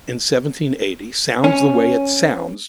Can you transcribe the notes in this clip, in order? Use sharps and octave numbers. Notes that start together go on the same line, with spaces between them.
C#4